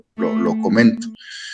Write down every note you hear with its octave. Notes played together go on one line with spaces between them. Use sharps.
A3